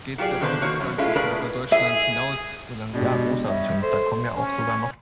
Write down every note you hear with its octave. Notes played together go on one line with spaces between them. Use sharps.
F#3 F4 G4 G#4 D5
D3 D#3 D4 G#4 B4 C5
D#3 A#3 F#4 C#5
F#2 F#3
G#3 A3 C#4 E4 F4
A2 A3 G#4 A#4 B4 D5
G#4 E5
B2 G#3 B3 D4 G4
G3 C#5 D#5 E5
A4 C5
C#4